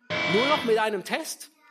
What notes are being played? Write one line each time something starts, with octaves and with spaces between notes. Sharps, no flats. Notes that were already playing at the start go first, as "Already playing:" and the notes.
F2 E4